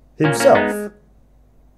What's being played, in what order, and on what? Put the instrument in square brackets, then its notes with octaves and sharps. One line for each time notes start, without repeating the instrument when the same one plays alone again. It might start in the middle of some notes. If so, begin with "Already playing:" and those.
[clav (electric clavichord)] A#2 A#3 C#4
A#3 C#4
G#3 B3 D#4